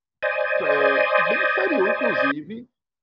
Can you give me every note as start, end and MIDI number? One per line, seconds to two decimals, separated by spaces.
0.23 2.31 72
0.23 2.31 74
0.23 2.31 75
0.23 2.31 80